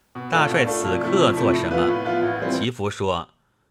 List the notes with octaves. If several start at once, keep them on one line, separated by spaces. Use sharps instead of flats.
B2
A3 D4 F4 A4
B2
A3 D4 F4 A4
F2
C3 F3 A3 E4
F2
C3 F3 A3 E4
A2
F3 B3 F4 B4
A2
F3 B3 F4 B4
A1
E3 G3 C4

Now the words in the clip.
大帅此刻做什么，祈福说